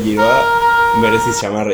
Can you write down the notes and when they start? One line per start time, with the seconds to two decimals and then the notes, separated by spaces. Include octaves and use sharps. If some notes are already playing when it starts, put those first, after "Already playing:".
0.18 A#4
0.61 A#4
1.04 A#4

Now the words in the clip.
giroa berezi xamarra